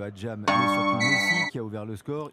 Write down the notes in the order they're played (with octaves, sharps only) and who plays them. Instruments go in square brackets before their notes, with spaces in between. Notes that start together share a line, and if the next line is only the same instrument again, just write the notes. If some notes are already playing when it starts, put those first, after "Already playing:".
[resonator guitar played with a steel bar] G2 [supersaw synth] C#6
[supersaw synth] B6 C#7